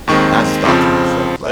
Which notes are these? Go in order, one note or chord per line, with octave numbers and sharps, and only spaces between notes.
D#2 D#3 G#3 C4 C#6
F2 C#3 F3 C4